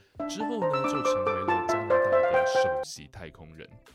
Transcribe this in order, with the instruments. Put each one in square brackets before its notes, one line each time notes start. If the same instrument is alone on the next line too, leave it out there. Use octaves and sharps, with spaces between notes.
[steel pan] D4 E5
D4 A5
C5 A#5
E6
D4 D6
E6
C5 D6
A4 D6
F4 A5
F4 E5
C5 D5
C5 E5
F5
C5 G5
C5 G5